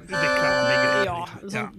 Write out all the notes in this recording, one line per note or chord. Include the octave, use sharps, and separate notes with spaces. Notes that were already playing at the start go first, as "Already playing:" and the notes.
C4 D5 G5 A5 F#6 G6